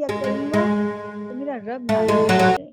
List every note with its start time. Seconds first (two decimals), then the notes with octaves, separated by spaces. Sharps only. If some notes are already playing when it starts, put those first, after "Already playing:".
0.09 G#3
0.24 G#3
0.54 G#3
1.89 A3
2.08 G#3
2.29 F#3
2.39 F#3